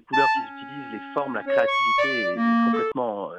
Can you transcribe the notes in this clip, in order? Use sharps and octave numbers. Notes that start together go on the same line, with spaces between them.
A5
C#4
C#5
C#6
D5
A#3
A4